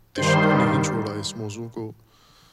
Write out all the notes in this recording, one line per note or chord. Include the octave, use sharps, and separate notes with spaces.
G2 D#3 G3 C5 C6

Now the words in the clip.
تشنا نہیں چھوڑا اس موضوع کو۔